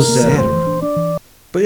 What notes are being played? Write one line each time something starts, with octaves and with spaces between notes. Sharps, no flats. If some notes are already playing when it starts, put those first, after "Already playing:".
Already playing: C3 A#4
A#3
E3
A3 C5
E3
D4
D4 D5
E3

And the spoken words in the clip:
cérebro. Pois